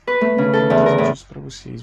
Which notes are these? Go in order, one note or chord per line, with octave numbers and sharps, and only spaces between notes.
B4
A3
C#3
A4
E2
A#4
A2